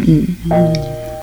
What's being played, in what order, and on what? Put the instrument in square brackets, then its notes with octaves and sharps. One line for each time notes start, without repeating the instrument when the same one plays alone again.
[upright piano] A#2 D#5 G5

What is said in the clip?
嗯。嗯，